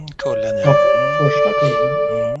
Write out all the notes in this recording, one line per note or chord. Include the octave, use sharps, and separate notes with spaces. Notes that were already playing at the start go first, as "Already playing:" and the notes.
C#5
D5
A4